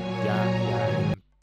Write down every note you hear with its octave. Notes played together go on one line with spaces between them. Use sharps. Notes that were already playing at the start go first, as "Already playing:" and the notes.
Already playing: A#2 F#3 C#5 G#5
A#5
G#5
G#2 D#3 F#3 G#5